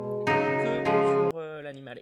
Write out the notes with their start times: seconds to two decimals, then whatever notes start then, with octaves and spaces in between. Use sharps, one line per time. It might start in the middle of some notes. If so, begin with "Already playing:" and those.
Already playing: B2 G#3
0.27 C#3 F#3 D#4
0.85 C#3 F3 G#3